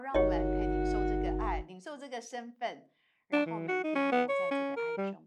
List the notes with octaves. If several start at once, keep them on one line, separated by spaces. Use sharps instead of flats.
G1 D#3 F#4 G4 C#5 D#5
D4
E3
F#4
D#4
C#4
B3
C#5
C#4
A#4
G3